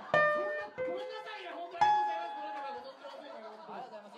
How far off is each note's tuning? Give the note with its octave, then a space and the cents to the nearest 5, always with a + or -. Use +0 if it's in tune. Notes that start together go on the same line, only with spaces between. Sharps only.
D5 +35
C5 -40
G#5 +20